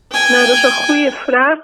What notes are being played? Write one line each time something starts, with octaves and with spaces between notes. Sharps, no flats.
G5 G#5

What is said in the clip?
Nou, dat is een goede vraag.